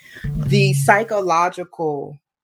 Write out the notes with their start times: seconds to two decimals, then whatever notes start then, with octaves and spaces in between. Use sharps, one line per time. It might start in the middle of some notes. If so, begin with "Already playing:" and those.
0.24 D3
0.35 A3
0.46 C#3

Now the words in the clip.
the psychological